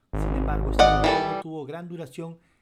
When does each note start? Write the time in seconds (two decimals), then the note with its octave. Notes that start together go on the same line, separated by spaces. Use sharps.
0.13 G#1
0.79 D5 D#5 F#5
1.04 E3 G3 A4